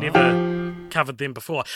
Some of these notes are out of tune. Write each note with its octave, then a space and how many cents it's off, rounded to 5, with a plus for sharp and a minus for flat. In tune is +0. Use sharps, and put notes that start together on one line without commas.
F3 +0 G4 +0 F5 +0